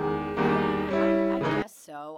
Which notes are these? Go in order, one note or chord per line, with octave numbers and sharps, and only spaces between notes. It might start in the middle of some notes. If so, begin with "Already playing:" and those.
Already playing: E2 D#3 G#3
E2 D#3 G3 A#3
G3 C#4 E4
C#3 E3 G#3 D#4